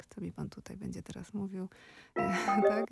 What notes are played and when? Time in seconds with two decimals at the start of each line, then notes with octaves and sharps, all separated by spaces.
2.16 F4 A#4 E5 F5 B5
2.48 G5 D#6
2.62 G4 C#5 D#5